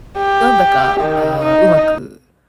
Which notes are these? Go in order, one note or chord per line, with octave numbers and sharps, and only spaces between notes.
G4
D#3
D#4